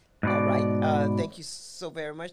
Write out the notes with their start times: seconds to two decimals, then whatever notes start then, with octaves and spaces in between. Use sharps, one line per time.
0.23 G#2 B2 D5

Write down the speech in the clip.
All right. Uh, thank you so very much.